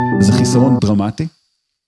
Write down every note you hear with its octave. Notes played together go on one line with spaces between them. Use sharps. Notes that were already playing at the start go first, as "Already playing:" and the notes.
Already playing: B2 A5 A6
G3
B2
B3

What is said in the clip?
זה חיסרון דרמטי.